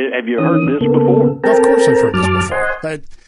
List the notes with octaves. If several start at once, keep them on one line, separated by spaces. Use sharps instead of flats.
D#3 E3 C#4 D#6
C#3 A#3 B3 A4
C4 A4 A#4 G5 A5 A#5
F#2 F#3 A5 D6 F6
C5 D#5 F#5 G#5 C6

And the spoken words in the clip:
Have you heard this before? Of course, I've heard this before. I,